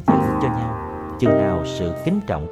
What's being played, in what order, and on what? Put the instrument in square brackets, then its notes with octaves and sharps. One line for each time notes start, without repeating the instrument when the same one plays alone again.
[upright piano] D#2 G#2 C4
C3 D#4 A#4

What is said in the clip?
giữ cho nhau. Chừng nào sự kính trọng